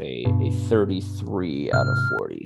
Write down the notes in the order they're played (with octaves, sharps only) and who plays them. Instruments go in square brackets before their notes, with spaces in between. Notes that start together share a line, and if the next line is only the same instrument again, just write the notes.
[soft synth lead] G2 [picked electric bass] B2
[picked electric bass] G#2 C3 [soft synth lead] F6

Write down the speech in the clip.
a, a 33 out of 40.